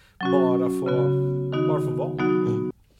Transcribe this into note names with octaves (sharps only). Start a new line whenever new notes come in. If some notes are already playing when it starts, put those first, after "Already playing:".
F#3 C#4 F#4
C#3 B3 F#4
D#3 B3 D#4 F#4
F#3 B3 D#4 F#4